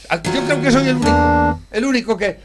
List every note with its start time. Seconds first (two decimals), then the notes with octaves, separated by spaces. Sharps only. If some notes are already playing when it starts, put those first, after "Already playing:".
0.24 D#3 F#3 F4
1.02 E2 A#3 D4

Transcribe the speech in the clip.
Ah, Yo creo que soy el único. El único que.